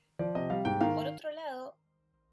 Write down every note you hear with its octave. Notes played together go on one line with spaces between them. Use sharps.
F3 D5
C3 D#5
G3 F5
G#2 G5
D#3 F5